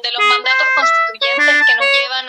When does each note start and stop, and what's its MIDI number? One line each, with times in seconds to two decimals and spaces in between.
0.19 0.35 68
0.45 0.80 72
0.82 1.07 76
1.22 1.36 73
1.38 1.56 62
1.61 1.74 81
1.81 2.01 73